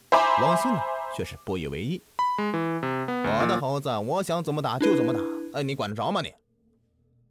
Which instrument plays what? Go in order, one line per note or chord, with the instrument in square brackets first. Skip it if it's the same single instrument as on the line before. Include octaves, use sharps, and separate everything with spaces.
[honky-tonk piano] C5 E5 G#5 A#5 B5 D6
[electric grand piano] B5
G#3
E3
C3
B3
D2
A#2
[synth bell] D4 E4 B4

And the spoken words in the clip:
王兴呢，却是不以为意。我的猴子，我想怎么打就怎么打，哎，你管得着吗你？